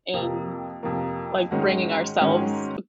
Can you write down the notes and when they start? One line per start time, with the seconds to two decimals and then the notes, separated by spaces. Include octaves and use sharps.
0.14 F2 C3 F3 A#3
0.83 F2 C3 F3 A#3
1.51 G#2 D#3 G#3 C#4 F#4
2.20 G#2 D#3 G#3 C#4 F#4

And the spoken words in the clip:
in like bringing ourselves